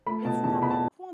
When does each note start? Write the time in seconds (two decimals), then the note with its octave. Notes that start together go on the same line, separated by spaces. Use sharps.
0.06 A3 B5
0.25 B2 A5
0.44 E2 A5
0.62 B2 B5
0.71 A5